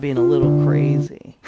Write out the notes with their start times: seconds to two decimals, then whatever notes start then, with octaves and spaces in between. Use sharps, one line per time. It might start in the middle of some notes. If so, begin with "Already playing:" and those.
0.17 F4
0.43 D3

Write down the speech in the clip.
being a little crazy.